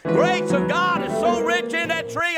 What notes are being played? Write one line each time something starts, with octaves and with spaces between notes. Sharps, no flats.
E3 F3 G#3 C#4 F#4 B4
F#3
G3
A3
A#3
A#2 F3 A#3